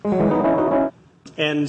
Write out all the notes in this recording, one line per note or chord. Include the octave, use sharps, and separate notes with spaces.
G#3
F#3
E3 G#3
B3 D#4
C#4 E4
D#4 F#4
C#4 E4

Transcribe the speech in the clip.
And